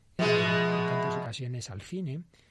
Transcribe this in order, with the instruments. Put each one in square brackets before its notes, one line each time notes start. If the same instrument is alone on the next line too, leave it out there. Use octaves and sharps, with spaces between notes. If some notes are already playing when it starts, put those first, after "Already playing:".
[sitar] B2 G#3 [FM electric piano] F3 E5